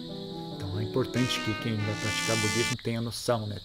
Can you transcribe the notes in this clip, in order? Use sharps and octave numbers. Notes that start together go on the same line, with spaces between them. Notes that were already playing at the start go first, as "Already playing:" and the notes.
Already playing: E3 B3
G3
E3
D3
F#3
E4
B3 D#4
B3
D3
E3 D4
C4
E3
A3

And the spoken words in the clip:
Então é importante que quem vai praticar budismo tenha noção, né?